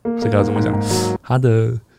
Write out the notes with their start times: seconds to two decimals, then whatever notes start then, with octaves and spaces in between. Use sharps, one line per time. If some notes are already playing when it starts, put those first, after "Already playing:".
0.05 A#3
0.22 A#3
0.39 G#2
0.56 G#2
0.73 G#2
0.90 F#3